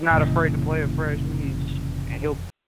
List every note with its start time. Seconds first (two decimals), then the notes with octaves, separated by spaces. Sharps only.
0.11 F1 A#2 C#3 E3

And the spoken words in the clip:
not afraid to play a freshman. He's and he'll